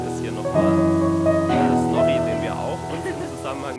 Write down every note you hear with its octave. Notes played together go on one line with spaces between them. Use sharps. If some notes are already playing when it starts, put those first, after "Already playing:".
Already playing: E2 B2 F#5
C#5
F#2 E3 D#5
C#5
C#5
D#5
E2 B2 F#5
E5